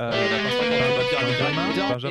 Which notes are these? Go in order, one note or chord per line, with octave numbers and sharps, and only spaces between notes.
A3 G4
G#3
A3
G#3
B3 B4
A#3
A#3
B3
B3
C#4 B4
D#4
D4
C#4 A#4
C#4